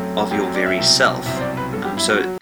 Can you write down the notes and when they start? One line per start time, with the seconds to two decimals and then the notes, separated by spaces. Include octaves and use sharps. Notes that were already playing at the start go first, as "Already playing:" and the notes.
Already playing: F#2 F#3 A3 C4
0.31 F#2 F#3 A3 C4 G4
0.55 D5
0.66 E5
0.78 C2 B2 F#3 C4
1.26 C2 B2 F#3 C4 E5
1.37 C5
1.41 D5
1.57 B4
1.73 G2 F#3 B3 A4
1.85 G4
1.97 E4
2.09 F#4
2.23 F#3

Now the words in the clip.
of your very self. Um, so